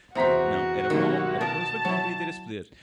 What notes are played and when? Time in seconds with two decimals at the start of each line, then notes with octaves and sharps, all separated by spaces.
0.15 E2 C3 C4 F#4 A#5 B6
0.90 B1 D#3 G3 A#3
1.41 B2 A#4 A5
1.85 F#3 E4